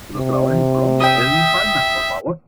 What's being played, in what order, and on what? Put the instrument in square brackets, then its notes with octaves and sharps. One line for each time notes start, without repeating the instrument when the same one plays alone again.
[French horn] C3
[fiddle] E5 [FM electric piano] G5 D#6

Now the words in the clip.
los trabajadores en Colombia? Edwin Palma, por favor.